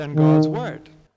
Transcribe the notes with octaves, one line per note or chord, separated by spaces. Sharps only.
D#3